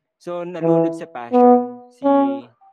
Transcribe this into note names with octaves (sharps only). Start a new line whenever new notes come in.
E3
B3
C#4